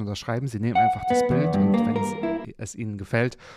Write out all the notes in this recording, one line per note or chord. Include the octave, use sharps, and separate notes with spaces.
F#5
B3
E2
G2
A#3
A#4
E4